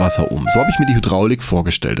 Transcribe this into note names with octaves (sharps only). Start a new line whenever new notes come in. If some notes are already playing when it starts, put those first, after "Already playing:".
Already playing: D#5
F5
G5